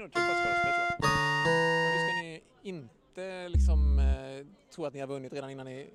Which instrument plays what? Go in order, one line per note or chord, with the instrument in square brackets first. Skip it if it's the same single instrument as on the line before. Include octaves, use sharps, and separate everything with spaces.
[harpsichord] F4 [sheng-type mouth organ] F5
[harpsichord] D3 C#5 D#6 [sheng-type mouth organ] A#5
[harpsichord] E3
[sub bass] C2